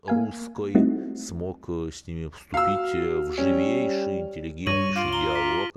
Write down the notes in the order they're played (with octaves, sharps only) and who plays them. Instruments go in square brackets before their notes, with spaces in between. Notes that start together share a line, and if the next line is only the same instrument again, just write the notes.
[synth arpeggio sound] A#3 F5 G#5
G3 A3 C4 D#4 E4 F#4
[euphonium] F#4 [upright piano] F5 E6
[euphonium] G3 [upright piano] C#4
[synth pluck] G2 [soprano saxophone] C#5 [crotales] A#6 D#7 F#7
[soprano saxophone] F4 [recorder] F5 [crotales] D6 F6 D7
[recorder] A#5 [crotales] G7
[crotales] B6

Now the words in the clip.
русский смог с ними вступить в живейший, интеллигентнейший диалог